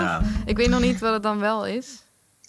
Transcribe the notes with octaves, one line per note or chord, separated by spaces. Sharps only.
G#3
A3
G#3
F#3
F#3